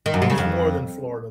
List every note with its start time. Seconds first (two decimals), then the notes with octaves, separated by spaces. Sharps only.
0.06 D#3
0.14 F#2
0.22 C3
0.30 C#3
0.38 F2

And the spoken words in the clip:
he's more than Florida.